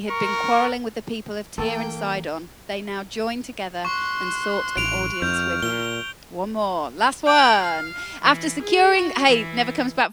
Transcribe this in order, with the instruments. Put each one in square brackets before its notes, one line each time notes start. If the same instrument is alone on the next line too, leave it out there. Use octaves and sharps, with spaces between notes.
[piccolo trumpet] A#4 [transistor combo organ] C#6
[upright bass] E3 [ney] A#3 [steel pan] A4 [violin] G5
[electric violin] C6 F#6 [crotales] C#6
[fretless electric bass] A1 [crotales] D7 F7
[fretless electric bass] F2 [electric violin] F6 [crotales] G6
[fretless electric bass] A#2 [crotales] G7
[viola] G5
F5
E3
G#4
F#4
E3